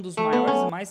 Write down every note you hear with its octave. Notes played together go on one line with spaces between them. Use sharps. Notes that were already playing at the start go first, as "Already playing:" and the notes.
A3
B3
C#4